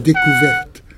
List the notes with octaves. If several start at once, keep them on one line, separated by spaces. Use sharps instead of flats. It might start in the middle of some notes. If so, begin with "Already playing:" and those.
F#5